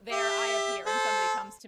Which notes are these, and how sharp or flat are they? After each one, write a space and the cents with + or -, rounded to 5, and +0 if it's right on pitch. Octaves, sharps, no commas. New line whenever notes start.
G4 +25 E5 +0
A4 -20 C5 +0